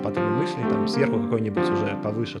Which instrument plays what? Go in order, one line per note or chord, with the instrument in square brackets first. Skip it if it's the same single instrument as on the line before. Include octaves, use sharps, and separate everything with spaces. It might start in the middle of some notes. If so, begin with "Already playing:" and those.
Already playing: [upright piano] D3 G3 C4 G4
[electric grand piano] F3
[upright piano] D3 G3 C4 G4 [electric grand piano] A3
[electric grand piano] A#3
[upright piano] D3 G3 C4 G4 [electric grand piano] F3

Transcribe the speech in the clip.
паттерны мыслей, там сверху какой-нибудь уже повыше